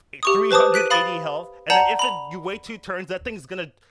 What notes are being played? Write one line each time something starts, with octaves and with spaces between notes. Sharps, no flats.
G4 C#6 D#6
B4 C5 A5 D6 D#6
F#6 B6 D7 D#7
F5 B5 D#6 A6
D5 F#5 A5 A#5 G6 F#7
B5 F7